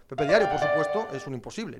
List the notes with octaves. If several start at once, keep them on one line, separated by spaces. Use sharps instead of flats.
F5
D5
G5
F#5
D5